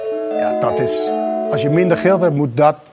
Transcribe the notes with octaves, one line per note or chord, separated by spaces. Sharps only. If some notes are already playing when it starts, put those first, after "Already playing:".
Already playing: A4 C#5 E5
D#4
A3 D#5 F#5
F#4
A4 E5 G#5
D#4
F#5
A3 C#5 E5
F#4
A4
D#4
A3
F#4